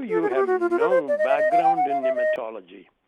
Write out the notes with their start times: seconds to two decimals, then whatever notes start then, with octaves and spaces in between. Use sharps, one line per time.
0.09 A4
0.22 G#4
0.30 F#4
0.35 G4
0.46 F#4
0.60 F4
0.70 F4
0.79 A#4
0.90 C5
1.08 D5
1.18 D#5
1.28 E5
1.37 D#5
1.51 F5
1.63 G5
1.76 F#5
1.89 F5
2.02 E5
2.15 D#5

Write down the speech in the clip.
you have no background in nematology.